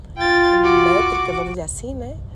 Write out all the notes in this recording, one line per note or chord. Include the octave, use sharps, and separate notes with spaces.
F4 G5 A6
F#4 D6